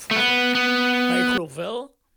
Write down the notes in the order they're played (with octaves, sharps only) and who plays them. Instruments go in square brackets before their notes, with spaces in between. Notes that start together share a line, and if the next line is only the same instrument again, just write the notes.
[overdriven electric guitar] A3
B3
B3